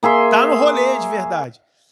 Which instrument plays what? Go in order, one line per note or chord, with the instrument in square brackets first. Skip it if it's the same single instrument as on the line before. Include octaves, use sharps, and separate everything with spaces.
[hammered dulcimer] A#3 G#4 E5 C6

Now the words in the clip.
tá no rolê de verdade.